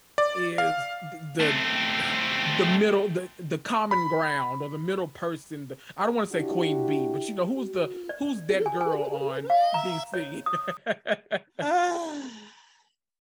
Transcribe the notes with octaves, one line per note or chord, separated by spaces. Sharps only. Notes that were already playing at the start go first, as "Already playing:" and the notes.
D5
F5
A3 C4
B5
D4 E4 F#4 G4
D5
G#5
G#5
F5
A#5
C#5
D#6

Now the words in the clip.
is the the middle the the common ground or the middle person the, i don't want to say queen bee but you know who's the who's that girl on dc